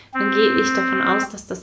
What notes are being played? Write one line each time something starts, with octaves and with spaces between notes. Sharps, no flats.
C4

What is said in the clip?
dann gehe ich davon aus, dass das